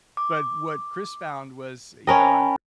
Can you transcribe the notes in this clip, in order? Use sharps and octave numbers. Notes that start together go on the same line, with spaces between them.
D6
C#4 A#4 D#5 G5 A5 B5